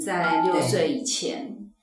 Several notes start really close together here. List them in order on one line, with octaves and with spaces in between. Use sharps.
F6 G#5 A5